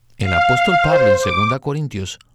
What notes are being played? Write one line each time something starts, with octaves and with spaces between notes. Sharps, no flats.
F5
C5
D6